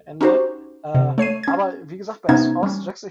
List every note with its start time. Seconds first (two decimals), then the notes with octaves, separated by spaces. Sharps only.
0.21 C#4 D#4 F#4 G4 C5
0.95 C3
1.18 A3 C#5 C7 D#7
1.43 C#4 G#6
2.29 C3 B3 C#4 D#4 E5 G#6
2.63 G3 C#4